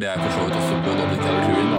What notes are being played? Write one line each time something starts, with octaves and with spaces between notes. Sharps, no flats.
E2 E3 C4 E4
E2 E3 C4 E4 C5
G2 D3 G3 D4
G2 D3 G3 D4 A4
G4
E4
D3 G3 D4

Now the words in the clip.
Det er for så vidt også på Dominic Calvert-Lewin.